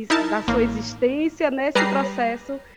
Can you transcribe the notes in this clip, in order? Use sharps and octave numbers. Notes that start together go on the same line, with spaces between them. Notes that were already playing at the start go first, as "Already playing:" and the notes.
D#4 E4 A#4 A5
A1 A2 A#3
G3 G#4 B4 A#5 C7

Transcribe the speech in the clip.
da sua existência nesse processo,